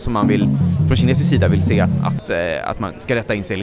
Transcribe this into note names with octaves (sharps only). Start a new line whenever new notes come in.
C#3 A#3 C#4
C#3 G#3 C4
F#2 F3
F#2 D#3
C#3 F3
C#3
F3
F#2
D#3 F#3
F#2
A#3
C#3 F3 G#3
C#3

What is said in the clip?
som man vill, från kinesisk sida vill se att, att, eh, att man ska rätta in sig i